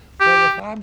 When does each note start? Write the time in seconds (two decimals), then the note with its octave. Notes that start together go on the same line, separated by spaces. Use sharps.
0.20 G4